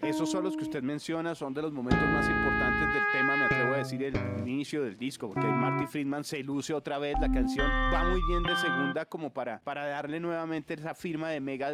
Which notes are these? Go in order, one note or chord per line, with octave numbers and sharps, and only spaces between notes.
D#4
A1 D2 E3 G#4
C3
G2 B2
C#3 E4 F#4
E1 C4
D#1 C4 D6
F3 G5